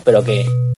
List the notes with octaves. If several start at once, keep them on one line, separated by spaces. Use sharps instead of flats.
B2
B2
B2